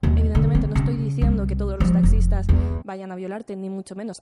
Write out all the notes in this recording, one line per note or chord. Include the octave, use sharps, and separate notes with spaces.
D#2
D3
C4
C#3
C2
F3
F1
E2